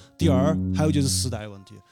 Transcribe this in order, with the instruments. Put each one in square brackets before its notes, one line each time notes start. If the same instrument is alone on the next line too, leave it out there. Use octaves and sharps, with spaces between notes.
[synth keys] F#2